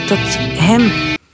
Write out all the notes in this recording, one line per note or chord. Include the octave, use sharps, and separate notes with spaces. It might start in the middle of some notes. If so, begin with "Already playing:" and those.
Already playing: C3 E3 G#3 A3
C2
C3
E2
C4
D#3 A3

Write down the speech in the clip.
Dat hem